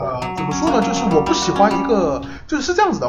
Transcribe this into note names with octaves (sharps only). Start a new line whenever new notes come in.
F#3
F#3
C#4
A#3
F#3
F#3
G3
G3
F#4
C#4
G3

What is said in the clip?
呃，怎么说呢？就是我不喜欢一个，就是是这样子的。